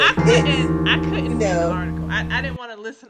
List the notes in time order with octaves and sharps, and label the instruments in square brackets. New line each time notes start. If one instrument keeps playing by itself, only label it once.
[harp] D#2 E3 C#4 C5 A#6 C7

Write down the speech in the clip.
I couldn't, I couldn't read no. the article. I, I didn't want to listen.